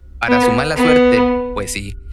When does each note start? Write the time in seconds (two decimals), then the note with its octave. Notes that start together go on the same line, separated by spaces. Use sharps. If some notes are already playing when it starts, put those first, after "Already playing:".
0.28 B3
0.76 B3